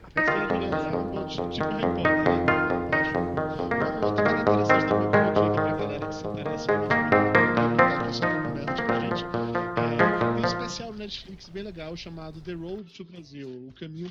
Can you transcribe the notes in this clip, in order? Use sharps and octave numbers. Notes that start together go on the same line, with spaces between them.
D#4
D#3 F4
F2
D#3
F2
D#3
F2
D#3
F2
D#3 D#4
F2
D#3 F4
F2
D#3 D#4
F2
D#3
F2
A#3
D#3 C4
G#2
G#3
D#3 A#3
G#2
D#3 C4
G#2
D#3 G#3
G#2
D#3
G#2
D#3
G#2
D#3 A#3
G#2 G#3
D#3 A#3
G#2 C4
F3 A#3
A#2
F3 C4
A#2
F3 D#4
A#2
F3 C4
A#3
A#2 C4
F3
A#2
F3
A#2
F3 G#3
A#2
F3